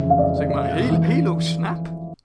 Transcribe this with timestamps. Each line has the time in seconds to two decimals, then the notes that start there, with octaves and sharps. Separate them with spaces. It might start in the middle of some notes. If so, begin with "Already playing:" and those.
Already playing: F2 C#3 E3 E5
0.10 F5
0.18 D5
0.23 D#5
0.37 D5
0.49 D5
0.90 E3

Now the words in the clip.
Zeg maar, Ja. Halo, Snap.